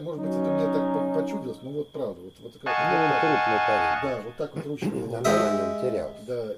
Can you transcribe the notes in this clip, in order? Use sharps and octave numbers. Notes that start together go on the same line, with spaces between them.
F#3 C#4 D#4
D#5 F5 F#5 G#5 A5 C#6
G#3 G4 D#5 E5 D#6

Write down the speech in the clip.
может быть, это мне так по- почудилось, но вот правда, вот, вот, Ну, вот он так вот. крупный парень. Да, вот так вот ручкой. Она на нем терялась. Да,